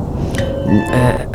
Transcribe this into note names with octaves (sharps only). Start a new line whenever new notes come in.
G1 C5 C#5
E4 F5 A5
E2 B2 A#3 F#4 A#4 C#5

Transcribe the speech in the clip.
euh,